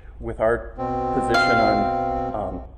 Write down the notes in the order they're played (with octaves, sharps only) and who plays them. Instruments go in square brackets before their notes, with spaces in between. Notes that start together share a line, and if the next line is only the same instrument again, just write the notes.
[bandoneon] B2 C4
[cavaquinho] F5